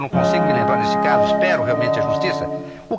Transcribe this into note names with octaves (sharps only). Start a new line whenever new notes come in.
C#3 F3 G#3 D#5
D3